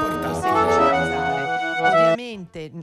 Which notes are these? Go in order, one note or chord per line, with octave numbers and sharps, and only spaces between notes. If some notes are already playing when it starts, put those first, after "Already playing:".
Already playing: D#4
E2
E3
E3 F#4
A4
E2
A4
C#3 E5
E2 F#5
C#3
E3
E3
E3
E3
F#5
E3 E5